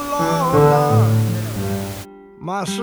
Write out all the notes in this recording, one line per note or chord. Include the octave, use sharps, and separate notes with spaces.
E3
D3
A2
G2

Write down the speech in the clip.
Lola más